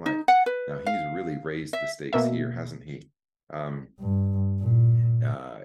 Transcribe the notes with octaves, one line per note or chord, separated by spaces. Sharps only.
D#4
F#5
B4
F5
E5
B2 A#3 E5
G2
A#2